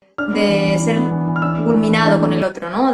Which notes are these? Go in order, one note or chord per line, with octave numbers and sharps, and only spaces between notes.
D4 F6
B3
E3
E3
D4
B3
E3
E3
F6
D4 E6
A3
E3
E3
D4
A3